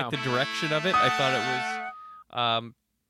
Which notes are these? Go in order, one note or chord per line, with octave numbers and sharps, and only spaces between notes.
A3 E4
F#5 A5 D#6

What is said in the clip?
liked the direction of it. I thought it was um,